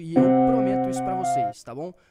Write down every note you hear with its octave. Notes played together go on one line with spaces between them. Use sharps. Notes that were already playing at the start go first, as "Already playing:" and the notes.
C3 C4 F#5
F#5
F5